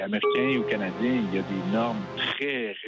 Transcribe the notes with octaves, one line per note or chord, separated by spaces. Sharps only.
E2 C3 F3 G#4
A#2 G#3 C4 E4